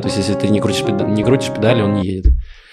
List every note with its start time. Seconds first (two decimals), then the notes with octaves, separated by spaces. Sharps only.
0.04 C4
0.09 C3 C#4
0.31 G3 C#4
0.54 C3 C#4
0.70 G4
0.78 D#3
0.84 F4
1.00 C3 D#4
1.22 G3 C#4
1.46 C3
1.68 D#3 C4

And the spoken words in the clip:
То есть если ты не крутишь, педа- не крутишь педали, он не едет.